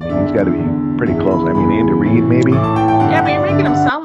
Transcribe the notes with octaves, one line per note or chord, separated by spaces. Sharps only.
D5
E2 D3 E5
E2 D3
E2 C#3 E3 E5
B5
E2 C#3 E3 B5
A2 E3
A2 E3 D6
A5
G5
G5
G2 D3 F#5
D5
G2 D3 E5
F#5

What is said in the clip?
mean, he's got to be pretty close. I mean, Andy Reid, maybe. Yeah, but you're making him sound